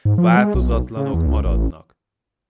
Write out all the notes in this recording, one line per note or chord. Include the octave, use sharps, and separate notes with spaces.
G#2
F3
G#3
B1
C#3
E2
C#2
A1